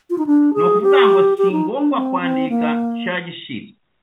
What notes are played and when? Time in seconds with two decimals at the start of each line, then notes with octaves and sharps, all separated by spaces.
0.10 F4
0.18 D#4
0.26 D4
0.54 G#4
0.82 G4
1.38 G4
1.52 D#4
1.79 D4
1.94 C4
2.22 C4
2.49 A#3